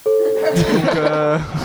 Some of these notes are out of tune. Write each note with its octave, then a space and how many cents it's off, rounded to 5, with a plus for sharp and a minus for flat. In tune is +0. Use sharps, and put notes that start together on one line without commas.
A4 -5 C#5 -45